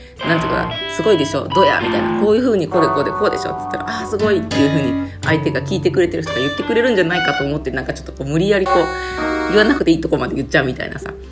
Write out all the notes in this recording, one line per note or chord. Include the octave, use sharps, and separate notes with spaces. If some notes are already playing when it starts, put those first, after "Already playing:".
A#2 C5
E4
B5
A3 F4
F#3 A3 B3
A3
C#4 G#4 B4 D5 D#5
C#3
D5
D4
F#5
F#4 C#5 G5 C#6
A#3 D#4